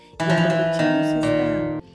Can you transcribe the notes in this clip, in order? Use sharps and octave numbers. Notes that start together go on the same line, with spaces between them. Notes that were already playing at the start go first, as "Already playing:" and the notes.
E3
F3
E3
E3
D#3
A#2